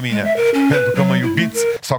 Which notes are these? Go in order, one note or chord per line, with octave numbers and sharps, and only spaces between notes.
G#3
E5
A#4
C#4
B4
F#3
E4
A3
A#4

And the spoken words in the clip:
mine pentru că mă iubiți sau